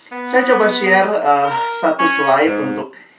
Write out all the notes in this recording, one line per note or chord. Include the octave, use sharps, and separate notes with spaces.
B3
A#4
C#4
G#2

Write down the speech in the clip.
Saya coba share uh, satu slide untuk